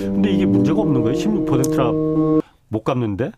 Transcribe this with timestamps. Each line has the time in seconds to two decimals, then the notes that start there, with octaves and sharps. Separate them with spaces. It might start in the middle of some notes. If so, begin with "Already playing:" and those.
Already playing: G2
0.54 G2
0.74 D#3
0.94 D#3
1.15 F3
1.35 D#3
2.15 D#3